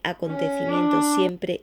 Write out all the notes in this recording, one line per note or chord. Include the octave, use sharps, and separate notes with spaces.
C#4
D4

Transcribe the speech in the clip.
acontecimiento siempre